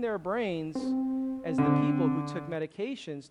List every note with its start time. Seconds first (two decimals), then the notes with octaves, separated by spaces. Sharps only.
0.75 C4
1.58 D3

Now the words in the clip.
their brains as the people who took medications